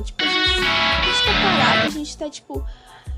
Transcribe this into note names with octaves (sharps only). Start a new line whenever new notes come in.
F#4 F#5
C#4 E4
B4
D2 F#3
A#2 A3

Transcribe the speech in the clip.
Tipo, às vezes a gente tá parado, a gente tá, tipo,